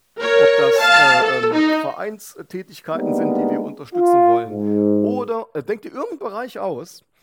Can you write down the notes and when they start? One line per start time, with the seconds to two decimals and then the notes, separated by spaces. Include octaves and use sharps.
0.20 A#4 C#5
0.81 F5 A5
1.21 A4
1.53 D#4
2.93 G3 G#3 A#3 B3 D4 D#4
3.94 F4
4.47 G#2